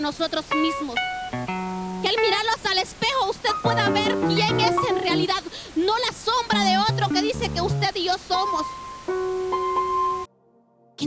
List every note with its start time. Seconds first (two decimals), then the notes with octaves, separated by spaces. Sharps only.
0.52 C#5
0.97 F#5
1.33 B2
1.48 F#3
2.18 A4
3.49 D#6
3.64 A#2
3.86 G2
4.05 G2
4.22 E3
4.37 C#7
4.49 B1
4.63 F4
4.77 C#6
4.90 F#4
5.09 D#3
6.52 G#3
6.89 C3
7.10 D4
7.34 D2
7.70 C#3
8.34 C6
9.08 F#4
9.52 C6
9.76 C6